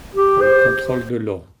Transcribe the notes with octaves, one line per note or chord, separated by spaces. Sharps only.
G4
C5